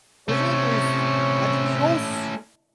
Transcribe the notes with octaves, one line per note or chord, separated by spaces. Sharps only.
C3 A3 C#4 C#5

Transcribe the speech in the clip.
Ouvindo isto, admirou-se